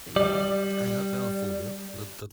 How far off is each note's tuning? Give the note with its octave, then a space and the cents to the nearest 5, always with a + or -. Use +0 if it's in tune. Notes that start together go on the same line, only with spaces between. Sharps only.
G3 +0 D5 +20